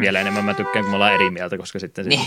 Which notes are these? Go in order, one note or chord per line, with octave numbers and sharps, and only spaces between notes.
G4
B4
B4